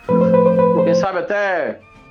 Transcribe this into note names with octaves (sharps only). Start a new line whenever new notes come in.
A2 F3 A3 C4 B4
C5
B4
C5
B4
C5